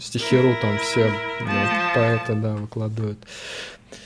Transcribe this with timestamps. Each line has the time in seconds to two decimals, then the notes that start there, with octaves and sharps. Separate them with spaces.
0.19 E4 A#4
1.46 F3 A5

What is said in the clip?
Стихиру там все знаю. поэты, да, выкладывают.